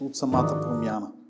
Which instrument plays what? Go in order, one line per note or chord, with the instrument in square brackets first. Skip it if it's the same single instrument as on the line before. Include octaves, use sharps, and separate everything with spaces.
[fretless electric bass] G#2 D#3 F3 [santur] D4 D#4 F#4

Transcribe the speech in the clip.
от самата промяна.